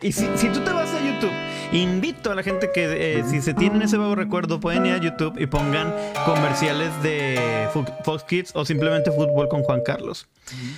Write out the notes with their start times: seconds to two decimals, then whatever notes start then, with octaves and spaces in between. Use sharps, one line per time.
0.17 D3 G3 B3 E4
2.50 C#5
3.15 F4
3.57 G#3
4.74 B3 E5
5.55 D#3 G#3
6.15 C#3 D4 G4 F#5
6.36 F3 C#4 E4 F4
6.66 C4 A#4
7.19 A4
7.36 D#3 D#4 G4
8.75 A#4 D5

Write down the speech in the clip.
Y si, si tú te vas a YouTube, invito a la gente que, eh, si se tienen ese vago recuerdo, pueden ir a YouTube y pongan comerciales de Fox Kids o simplemente fútbol con Juan Carlos.